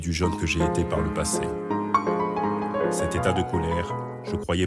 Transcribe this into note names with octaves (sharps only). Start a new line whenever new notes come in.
G#2 A#5
F3 G#3
G#2
F3 G#3
G#2 A#5
C#6
F3 G#3
B5
G#5
G#2 A#5
G#5
C#5
F3 G#3 B4
C#5
B2 F5
G#5
F#5
G#3 A#5
B5
B2 B5
G#3